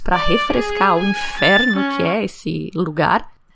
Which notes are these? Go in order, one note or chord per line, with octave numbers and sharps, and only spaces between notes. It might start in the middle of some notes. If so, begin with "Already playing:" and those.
D5
G#4
G#5
A6
C#4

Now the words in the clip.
para refrescar o inferno que é esse lugar.